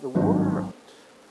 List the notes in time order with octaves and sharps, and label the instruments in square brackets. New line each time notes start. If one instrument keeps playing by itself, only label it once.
[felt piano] G#1 G2 D#3 F#3 F#4